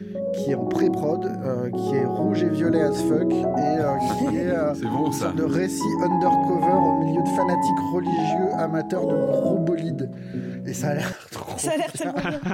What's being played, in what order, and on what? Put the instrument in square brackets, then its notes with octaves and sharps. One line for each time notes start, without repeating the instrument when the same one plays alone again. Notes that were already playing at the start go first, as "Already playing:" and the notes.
Already playing: [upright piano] G#2 F#3
C#5
B4
G#2 F#3 G#4
F#4
D#4
F#4
E4
A2 F#3 F#4
F#4
A2 F#3
A2 F#3 F#4
G#4
F#4
A2 F#3 D#4
E2 B2 F#3 E4
G#4
E4
E2 B2 F#3
E4
F#4
E5
E2 B2 F#3 F#5
D#5
G#5
E2 B2 F#3 G#5
F#2 E3 G#3
G#5
F#2 E3 G#3 A5
F#2 E3 G#3
F#2 E3 G#3 B5
A5
G#5
F#2 D#3 F#3 G#5
G#5
F#2 D#3 F#3 A5
F#2 D#3 F#3 G#5
A5
B5
A5
F#2 D#3 F#3 A5
G#2 E3 G#3 G#5
F#5
E5
F#5
G#2 E3 G#3 G#5
G#2 E3 G#3 A4
B4
C#5
D#5
G#2 E3 G#3 E5
B2 F#3
B2 F#3
B2 F#3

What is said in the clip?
qui est en pré-prod, euh, qui est rouge et violet as fuck, et euh, qui est, euh, bon, une sorte de récit undercover au milieu de fanatiques religieux amateurs de oh. gros bolides. Et ça a l'air trop Ça a l'air tellement bien.